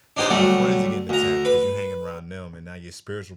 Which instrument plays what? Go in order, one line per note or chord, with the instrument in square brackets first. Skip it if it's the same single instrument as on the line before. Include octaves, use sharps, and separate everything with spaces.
[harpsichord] D4 D#4 G4 C5
D2 F#3 G3 A3
D2 A#5
B4